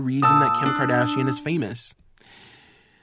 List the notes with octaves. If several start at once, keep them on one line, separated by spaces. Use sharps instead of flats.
A#2 A5 D#6 E6
D4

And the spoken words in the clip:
reason that Kim Kardashian is famous.